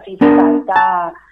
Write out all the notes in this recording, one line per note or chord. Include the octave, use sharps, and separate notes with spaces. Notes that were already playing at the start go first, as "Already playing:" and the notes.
B3 D4 A#4
A5